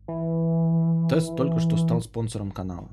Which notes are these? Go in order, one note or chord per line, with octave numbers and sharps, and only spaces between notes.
E3